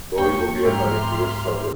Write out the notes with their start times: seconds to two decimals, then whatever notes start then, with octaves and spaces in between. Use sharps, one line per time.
0.18 D#2 G5 C#6
0.65 G#2 E4 G4 E5 A#5 C6 F6